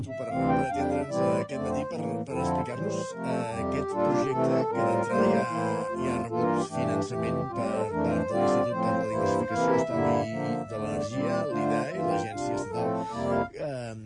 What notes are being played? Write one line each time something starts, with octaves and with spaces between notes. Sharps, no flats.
E5
D2 C3 E3 G3 C4 F5
G5
F2 C3 G3 D4 F5
G5
F5
E5
A2 E3 G3 C4 E4 D5
F2 D3 A3 C4 D5
C5
A2 E3 A#3
F2 D3 F3 C4 E4 A4
A2 E3 G3 C5
C3 F3 A3 A#4
A4
F2 C3 G3 G4
A#2 G3 D4 F4 A4
G4
C3 E3 A3 A4
A4
A2 G3 C4 F4 A#4
A2 G3 A#3 C5
A2 E3 A#3 E4
E2 C3 F3 A3 F4
G2 E3 A#3 F4 A4
A#4
G4
G2 E3 A3 D4 G4
F2 E3 A3 G4
A2 G3 C4 F4
G4
A4
F2 E3 A3 D4 A#4
C5
D3 G3 C4 F4 D5
A2 F3 C4 C5
G2 E3 G3 A#3 E4
C3 E3 A#3 E4 F5
E5
G2 D3 G3 A#3 E4
D3 F3 A#3
E2 D3 A3 D5
A#2 G3 C4 D5
D5
D3 A3 D4 F4 C5
G2 E3 A#3 F4 E5
G5
C3 G3 D4 F4 F5
A#4
A2 F3 A3 C4 A4
F2 C3 G3 A#3 E4 D5
F5